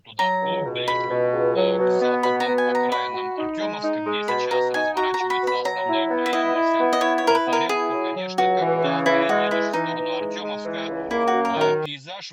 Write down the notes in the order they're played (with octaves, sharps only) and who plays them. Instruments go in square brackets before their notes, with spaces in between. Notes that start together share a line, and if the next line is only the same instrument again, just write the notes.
[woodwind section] F#3 [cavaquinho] A#5
[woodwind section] C#2
B2
[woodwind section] C#2 [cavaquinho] B5
[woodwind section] B2
C#2
F#3
B2
B3
[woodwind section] B2 [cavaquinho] B5
[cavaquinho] A#5
[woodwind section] B3
[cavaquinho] G#5
[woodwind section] B2
[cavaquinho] A#5
[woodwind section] F#4 [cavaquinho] B5
[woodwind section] F#4
D#4
G#3
D#4
G#3
[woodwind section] B2 [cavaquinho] B5
[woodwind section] B2 [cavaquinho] A#5
[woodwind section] D#4 [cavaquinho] G#5
[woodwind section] F#4 [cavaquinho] A#5
[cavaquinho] A#5
[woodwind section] F#4
[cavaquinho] B5
[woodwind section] B2
[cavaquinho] B5
[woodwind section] F#3 [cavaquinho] A#5
[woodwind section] E4
B3
[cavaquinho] E5
[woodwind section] E4 [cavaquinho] D#5
[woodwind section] E4
B3
[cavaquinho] D#5
[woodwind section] E4 [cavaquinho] C#5
[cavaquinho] C#5
[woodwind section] E4 [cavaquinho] A#4
[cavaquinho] B4
[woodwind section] B3
[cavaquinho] A#4
[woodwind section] E4 [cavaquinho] G#4
[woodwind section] F#3
F#3
[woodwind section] C#2 [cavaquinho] F#4
[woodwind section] E3
C#3
[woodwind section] E3 [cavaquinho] E4
[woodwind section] G#3 [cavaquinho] F#4
[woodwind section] E3 [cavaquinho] E4
[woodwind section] E3 [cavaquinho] D#4
[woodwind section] E3
G#3
G#3
E3
C#2
[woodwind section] A#3 [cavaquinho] E4
[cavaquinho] F#4
[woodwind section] F#2
[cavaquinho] A#4
[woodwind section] D#3 [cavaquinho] A#4